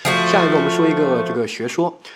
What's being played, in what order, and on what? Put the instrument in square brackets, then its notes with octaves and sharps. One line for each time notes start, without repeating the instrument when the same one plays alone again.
[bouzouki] F3 A3 F#4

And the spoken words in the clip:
下一个我们说一个这个学说，